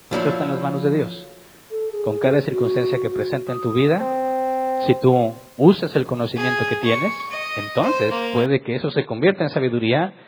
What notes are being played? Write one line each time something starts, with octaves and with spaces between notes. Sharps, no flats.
A#2 F3 F#3 E4
A4
G#4
F#4
D#6
C4
G#4
C#6
D#5
C5
A#3